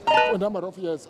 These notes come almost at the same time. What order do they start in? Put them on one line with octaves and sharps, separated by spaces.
A#5 D#5 A5 B4